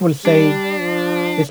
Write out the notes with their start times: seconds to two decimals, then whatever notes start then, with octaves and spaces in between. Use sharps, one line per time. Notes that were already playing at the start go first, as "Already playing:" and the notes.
0.25 G3 D4
0.81 F3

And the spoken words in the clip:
will say, this